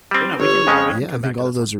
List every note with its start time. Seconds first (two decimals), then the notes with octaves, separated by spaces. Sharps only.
0.11 G3 C4
0.39 G1 C#5
0.67 F2 C#3 G#3 C#4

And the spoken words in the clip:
you know we can we can yeah, I think back all of this those are